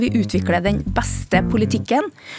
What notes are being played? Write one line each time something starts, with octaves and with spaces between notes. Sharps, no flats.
G#2
F#2
D2
F#1
E1 A#1 F3 A#3
G2 C3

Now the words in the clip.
vi utvikler den beste politikken.